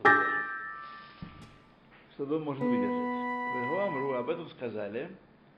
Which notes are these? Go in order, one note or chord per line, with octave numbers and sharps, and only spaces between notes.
D6 E6 G6 A6 A#6
B3 B5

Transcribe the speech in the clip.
выдержать. Что он может выдержать. Об этом сказали,